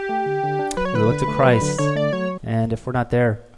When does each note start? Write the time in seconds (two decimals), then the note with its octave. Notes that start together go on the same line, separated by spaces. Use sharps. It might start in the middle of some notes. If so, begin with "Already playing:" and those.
Already playing: G4
0.09 A3
0.26 D3
0.43 D3
0.59 D4
0.77 F#3 B4
0.85 C#5
0.94 D3 B4
1.11 D3
1.28 A3
1.45 F#3
1.62 D3
1.78 D3 C#5
1.96 A3 D5
2.12 F#3 C#5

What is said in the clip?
we look to Christ, and if we're not there,